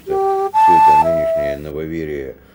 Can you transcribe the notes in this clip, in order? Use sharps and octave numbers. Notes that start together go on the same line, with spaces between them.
G4
A5
E5